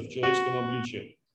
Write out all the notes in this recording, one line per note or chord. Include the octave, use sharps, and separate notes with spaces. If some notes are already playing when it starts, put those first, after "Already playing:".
F#4